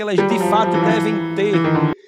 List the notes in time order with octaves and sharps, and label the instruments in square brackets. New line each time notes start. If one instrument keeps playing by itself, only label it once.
[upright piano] G3
F#3
F3
F3
E3
F3
E3
E3
D#3
D3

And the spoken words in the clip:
elas de fato devem ter,